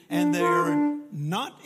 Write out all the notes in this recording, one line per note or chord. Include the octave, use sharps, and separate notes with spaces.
D4
F4 A#4
D4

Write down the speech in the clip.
and they are not